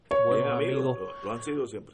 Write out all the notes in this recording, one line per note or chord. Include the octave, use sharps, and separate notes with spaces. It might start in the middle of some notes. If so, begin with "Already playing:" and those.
C#5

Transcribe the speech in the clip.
buenos amigos Lo, lo han sido siempre.